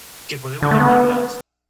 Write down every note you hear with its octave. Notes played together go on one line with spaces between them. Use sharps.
D3
A3
B3